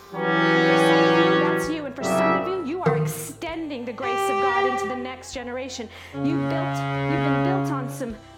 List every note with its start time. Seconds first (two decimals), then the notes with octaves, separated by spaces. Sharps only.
0.13 E3 F#3 G3 C#4
2.00 C2 F#2 C#3 F#3 G3 E5
2.86 D#3
4.02 G4
6.13 C#3 C#4